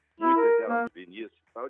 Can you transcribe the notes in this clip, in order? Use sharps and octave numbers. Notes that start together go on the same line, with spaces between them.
E4
A#4
A#3